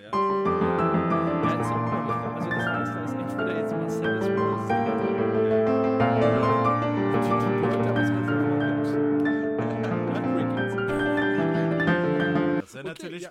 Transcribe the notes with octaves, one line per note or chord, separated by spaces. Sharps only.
G3 C6
G3
F2 D6
F2
E3 E6
F2
E3 D6
D4
A#2 D6
A#2
C6
A#2
C6
A#2
A#2 D6
A#2
F3
A6
A#2 G6
F6
G2 E6
G2
C4
G2
A3 F6
A3
E3
A3
A2 G6
G3
A2 C6
G3
A#3 G5
A2
G3
A2
A3
A3
C4
C4
A#2 F5
A3
D5
C4
C6
A#2
D4 D6
D4
G3
A#2
D4 D6
G3
A#2
A#2
G2 G6
G2
D3 F6
D3
A3 G6
A3
D3
G2
A3 A6
A3
A#2
A3
F3
C4
C4
A#2
G3 G6
G3
F6
D4
G6
D4
A6
G3 G6
E3
E3
D4
A6
F3 G6
D3
G2 G6
F3